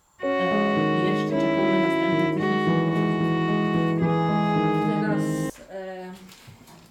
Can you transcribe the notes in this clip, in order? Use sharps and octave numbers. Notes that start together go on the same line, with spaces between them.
C#4 F#4
G#3
D#3
G#3
C#4 E4
F#4
C#4
D#3
G#3 F#4
E3
G#3 F#4
E3
G#3
E3
E3 G#4
G#3
D#3
G#3
D#3 C4